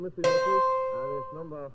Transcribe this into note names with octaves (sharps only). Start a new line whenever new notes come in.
C5